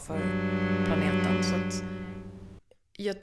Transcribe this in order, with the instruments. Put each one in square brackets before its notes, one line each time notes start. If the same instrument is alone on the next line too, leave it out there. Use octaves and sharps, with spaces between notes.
[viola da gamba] G2 F#3